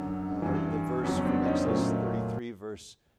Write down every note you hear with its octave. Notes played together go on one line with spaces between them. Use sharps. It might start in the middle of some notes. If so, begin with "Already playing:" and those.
Already playing: F#2 D3 F#3
G2 E3
F2 C#3 F#3 B3 C#4
C#4
C4 D4
C#4 D#4
A#2 F#3 A3